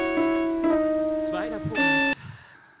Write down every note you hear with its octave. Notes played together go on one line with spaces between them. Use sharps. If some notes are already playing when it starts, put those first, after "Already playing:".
Already playing: E4 F#4 C#5
E4
E4
D#4
C#4 A5